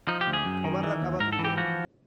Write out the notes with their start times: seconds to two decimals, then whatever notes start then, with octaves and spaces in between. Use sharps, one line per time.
0.08 F3 D#4
0.21 G4
0.27 D2
0.33 G#4
0.45 F#2
0.64 D#3
0.83 E3
1.01 D#2
1.20 G#2 A#4
1.33 A4
1.39 E3
1.45 G4
1.57 F3 F#4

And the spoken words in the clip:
qomarra qabatuu jeen